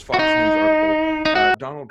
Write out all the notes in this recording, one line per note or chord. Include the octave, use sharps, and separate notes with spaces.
F#4
D#4
D#4
F#4